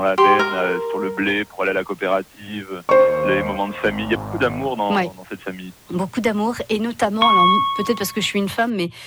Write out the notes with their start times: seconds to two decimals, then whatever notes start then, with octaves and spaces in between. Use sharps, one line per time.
0.18 G4 C6
0.39 A#4
2.89 D#2 C5 C#6
3.84 G#1
7.22 C#6